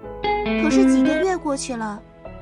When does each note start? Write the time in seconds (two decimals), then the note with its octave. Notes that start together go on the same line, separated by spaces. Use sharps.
0.24 G#4
0.46 A3
0.71 C4
1.05 D#4